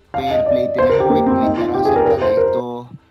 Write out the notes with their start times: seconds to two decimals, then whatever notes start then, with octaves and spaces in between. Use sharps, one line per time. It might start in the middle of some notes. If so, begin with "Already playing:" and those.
0.14 F5
0.31 D#5
0.46 D5
0.78 C5
0.90 A#4
1.00 G4
1.10 A#3
1.26 C4
1.42 D#4
1.57 F4
1.74 G4
1.85 G#4
1.96 A#4
2.06 A#4
2.22 C5
2.37 A#4